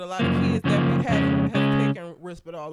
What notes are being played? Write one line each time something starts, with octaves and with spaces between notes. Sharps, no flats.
F#2 C#3 F3 A#3
F#2 C#3 F3 A#3
F2 C#3 G#3 C#4
C#3 G#3 C#4